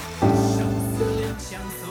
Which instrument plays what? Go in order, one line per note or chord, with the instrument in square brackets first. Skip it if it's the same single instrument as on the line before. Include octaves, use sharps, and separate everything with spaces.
[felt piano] A1 A2 G3 D4 G4
A4